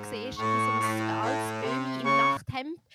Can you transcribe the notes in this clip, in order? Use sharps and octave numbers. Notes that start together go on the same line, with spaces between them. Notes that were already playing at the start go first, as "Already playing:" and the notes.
Already playing: G#2
A2 C#6
A2
A2
C3
C#3 C#6